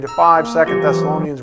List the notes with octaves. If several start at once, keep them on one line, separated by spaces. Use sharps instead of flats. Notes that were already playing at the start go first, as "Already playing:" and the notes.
A#5 E6
A#3
C3 E3 F#3 F4 G4